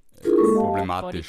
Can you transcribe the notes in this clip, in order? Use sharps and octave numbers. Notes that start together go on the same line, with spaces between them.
D4 E4 F4 G#4 A#4
G#3 A#3 A4 C#6
G4 D#5 F5 A5